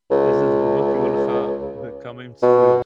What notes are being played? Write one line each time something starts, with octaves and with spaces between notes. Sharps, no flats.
C#2
B2